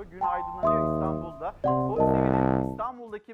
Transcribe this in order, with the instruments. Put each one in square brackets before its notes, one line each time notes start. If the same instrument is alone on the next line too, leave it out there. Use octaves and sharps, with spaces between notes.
[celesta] G5 A5 C6
[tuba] D#2 [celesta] E5 C6 D#6
[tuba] C3 [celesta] D5 F#5 C6
[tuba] C2 [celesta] A#4 D#5 A5
[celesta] A5